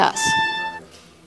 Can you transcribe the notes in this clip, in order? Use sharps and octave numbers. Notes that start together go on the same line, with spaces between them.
A5